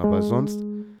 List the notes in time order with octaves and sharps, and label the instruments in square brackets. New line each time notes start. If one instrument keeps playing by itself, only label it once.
[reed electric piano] G#3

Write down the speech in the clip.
Aber sonst,